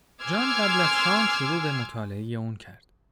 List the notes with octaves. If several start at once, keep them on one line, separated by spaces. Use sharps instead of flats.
G#5 C6 D6 E6 F6 G#6